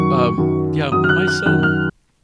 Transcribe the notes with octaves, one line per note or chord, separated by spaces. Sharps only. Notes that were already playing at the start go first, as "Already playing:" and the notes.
Already playing: F#2 D#3 F#3 C#6
F#2 D#3 F#3
F#2 D#3 F#3 D#6
F6
F#6
F#6
F#2 D#3 F#3 F#6
F6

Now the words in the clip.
um, yeah my son